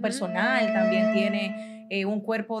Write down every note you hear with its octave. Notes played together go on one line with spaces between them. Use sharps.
A3 E5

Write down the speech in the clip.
personal, también tiene eh, un cuerpo